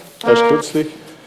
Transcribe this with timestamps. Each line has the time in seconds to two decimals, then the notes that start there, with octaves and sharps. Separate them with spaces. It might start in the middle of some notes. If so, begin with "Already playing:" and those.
0.25 A#3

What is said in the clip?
erst kürzlich,